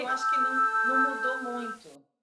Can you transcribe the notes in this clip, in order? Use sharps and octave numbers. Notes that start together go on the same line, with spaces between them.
A4 E6 G6